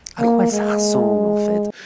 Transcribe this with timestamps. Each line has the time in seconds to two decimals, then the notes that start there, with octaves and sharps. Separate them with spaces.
0.20 A#3
0.52 G#3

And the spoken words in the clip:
À quoi ça ressemble en fait?